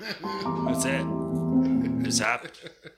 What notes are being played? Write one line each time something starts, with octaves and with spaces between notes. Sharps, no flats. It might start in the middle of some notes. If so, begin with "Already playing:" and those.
G3 A5 C6
E2 A#5 D6
C4 E5
E3
G3
E2
C4
A#2
A#2